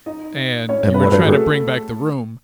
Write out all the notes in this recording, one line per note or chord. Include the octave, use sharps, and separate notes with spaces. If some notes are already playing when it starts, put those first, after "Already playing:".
D#4 D#5
C#4 C#5
B4
A3 A4
F#4
G#4
A3 A4